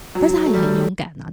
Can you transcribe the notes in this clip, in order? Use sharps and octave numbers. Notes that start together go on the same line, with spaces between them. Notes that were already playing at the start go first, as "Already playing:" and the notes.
F#3
A3
G3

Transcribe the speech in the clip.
但是他也很勇敢呐、啊。